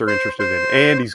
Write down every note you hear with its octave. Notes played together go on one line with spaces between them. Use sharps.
C5
C5